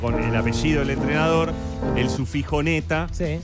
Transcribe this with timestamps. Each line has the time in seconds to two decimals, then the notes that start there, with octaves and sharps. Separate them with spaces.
0.10 A#2 F3 A#3 D#4 A4
0.96 D#3 A3 C4
1.82 C2 C3 D#3 A3 C4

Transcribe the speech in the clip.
con el apellido del entrenador, el sufijo neta, Sí.